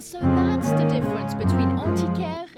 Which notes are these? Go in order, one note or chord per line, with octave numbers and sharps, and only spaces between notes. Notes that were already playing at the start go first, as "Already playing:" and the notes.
F2 C#3 F3 C4
G#2 D#3 A#3 C#4
C#3 G#3 C#4
F#2 F3 C4
F#2 F3 G#3